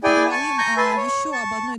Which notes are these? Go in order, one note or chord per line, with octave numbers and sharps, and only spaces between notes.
E4 G#4 D5 G5 G#5
G#5 A5 C#6
G#5 A#5 C#6 G6
B4 E5 G#5 A5 C6
C#5
A5 C#6